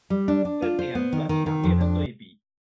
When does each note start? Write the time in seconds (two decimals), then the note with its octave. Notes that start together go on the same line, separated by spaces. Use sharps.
0.10 G3
0.28 D4
0.45 D4
0.62 F4
0.79 C5
0.95 B3
1.12 D#3
1.29 D#3
1.46 D#3
1.63 F2
1.81 D4